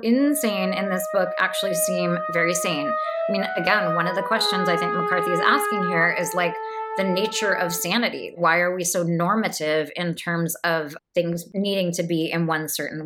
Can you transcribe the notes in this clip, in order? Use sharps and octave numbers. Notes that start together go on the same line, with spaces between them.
D#5
D#5
D#5
E5
F#5
D#5
B4
G#4
A4
A4